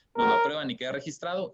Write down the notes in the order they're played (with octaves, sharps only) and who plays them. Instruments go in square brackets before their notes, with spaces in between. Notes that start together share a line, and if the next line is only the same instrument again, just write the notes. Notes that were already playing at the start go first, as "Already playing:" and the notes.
[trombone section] A1 G#2 D#3 F#3 B3 A#4